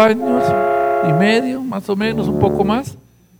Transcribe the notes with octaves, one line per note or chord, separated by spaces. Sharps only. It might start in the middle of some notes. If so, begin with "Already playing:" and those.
F4 G#4 C#5 E5 F5
D2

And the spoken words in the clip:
años y medio, más o menos, un poco más,